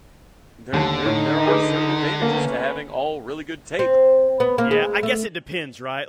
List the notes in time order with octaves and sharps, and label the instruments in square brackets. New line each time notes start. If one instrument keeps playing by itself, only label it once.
[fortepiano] D#2 A5 [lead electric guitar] D3
[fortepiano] A2 [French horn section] D#4
[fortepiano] G#4 B4 D6
[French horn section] A3 C#4 B4 [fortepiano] A#3
[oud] C4
B3
A#3
G#3
A3